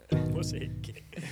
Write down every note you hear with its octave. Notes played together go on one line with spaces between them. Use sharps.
B1 G#2 B2 D#3